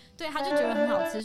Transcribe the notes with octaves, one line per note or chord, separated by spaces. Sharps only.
C#4
D4
E4
D4
D4
E4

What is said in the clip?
对，他就觉得很好吃。